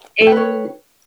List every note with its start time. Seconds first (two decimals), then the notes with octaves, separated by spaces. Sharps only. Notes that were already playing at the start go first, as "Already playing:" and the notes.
0.22 A4
0.27 G5
0.32 B4
0.37 C#5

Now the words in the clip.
in